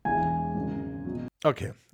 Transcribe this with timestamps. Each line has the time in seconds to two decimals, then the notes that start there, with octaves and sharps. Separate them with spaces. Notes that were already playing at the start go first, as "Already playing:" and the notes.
0.05 E1 E2 E3 G#3 E4 G#5
0.55 G#1 F#2 C#3
1.05 B2 F#3